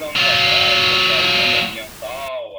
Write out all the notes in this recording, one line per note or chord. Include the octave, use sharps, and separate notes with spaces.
F#3 F4